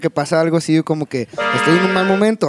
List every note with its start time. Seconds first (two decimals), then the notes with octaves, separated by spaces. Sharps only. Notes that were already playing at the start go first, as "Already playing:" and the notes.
1.38 G3 A#3 G#4 A#4 D5
1.90 C5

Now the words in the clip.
que pasa algo así, como que estoy en un mal momento,